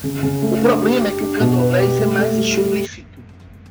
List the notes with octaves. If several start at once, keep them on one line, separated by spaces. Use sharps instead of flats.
C#3
C#3
A3
D4
G4
G4
D4
B2
B4
G4
A3
A3
G3
G3